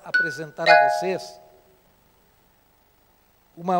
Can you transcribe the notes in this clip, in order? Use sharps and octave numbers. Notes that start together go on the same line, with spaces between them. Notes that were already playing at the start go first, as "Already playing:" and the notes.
F#6
D#5 F5 G#5 F#6 G#6